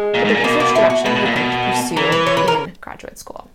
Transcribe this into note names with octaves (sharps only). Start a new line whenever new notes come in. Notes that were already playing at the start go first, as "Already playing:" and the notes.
Already playing: G#3
A#2
G#2
A#2
B2 A#3
A#3
E4
F#4
B2 B4
B2
A#2
B2 A#4
E3 A#4
B4
C#5
B4
A#4